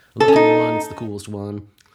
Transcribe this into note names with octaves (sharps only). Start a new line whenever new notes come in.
A4
C#4
D#4